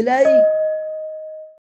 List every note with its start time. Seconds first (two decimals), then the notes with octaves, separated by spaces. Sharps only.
0.25 D#5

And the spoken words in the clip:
إليك